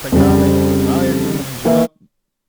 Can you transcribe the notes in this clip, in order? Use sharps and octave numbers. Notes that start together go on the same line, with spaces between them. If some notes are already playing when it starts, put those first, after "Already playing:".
F2 C#3 G3
E3 A#3 E4